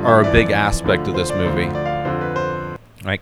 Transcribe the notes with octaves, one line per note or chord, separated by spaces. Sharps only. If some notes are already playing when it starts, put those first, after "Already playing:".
Already playing: G2 D3 F3
E5
F2 E3 D5
D2 D3 F3
C5
D5
D2 D3 F3 C5
D5
F5
F2 D3 F3 C5
B4
C5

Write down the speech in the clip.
are a big aspect of this movie. Right?